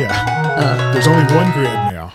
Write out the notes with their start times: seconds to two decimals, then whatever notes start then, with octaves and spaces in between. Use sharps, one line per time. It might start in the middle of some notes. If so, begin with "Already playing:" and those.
Already playing: B5
0.09 G#2 F#5
0.23 A#2 F#5
0.36 D#3
0.44 C#3 F#5
0.61 B2 E5
0.79 C#5
0.96 A#5
1.13 D#4
1.30 D#4
1.46 E5
1.65 A#2 G#4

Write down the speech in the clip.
Yeah. Uh, There's only one grid now.